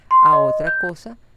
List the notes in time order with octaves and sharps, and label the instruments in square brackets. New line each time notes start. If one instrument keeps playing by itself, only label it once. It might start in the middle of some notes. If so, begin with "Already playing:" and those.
[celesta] C6
D#5
G6